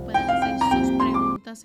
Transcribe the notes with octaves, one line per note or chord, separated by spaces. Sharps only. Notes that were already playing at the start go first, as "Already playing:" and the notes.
Already playing: C2 C3 F3
G5
F5
G5
A#5
C2 C3 F3 A#3 G4 G5
C6
D6